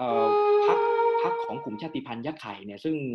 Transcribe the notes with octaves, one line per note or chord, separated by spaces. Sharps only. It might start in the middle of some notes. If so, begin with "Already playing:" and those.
G#4
A#4